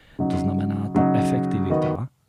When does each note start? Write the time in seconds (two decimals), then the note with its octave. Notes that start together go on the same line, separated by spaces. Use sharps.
0.19 C#3 F#3 D#4
0.95 C#3 F#3 D#4
1.70 D#3 B3 F#4 D#5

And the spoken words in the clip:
To znamená, ta efektivita,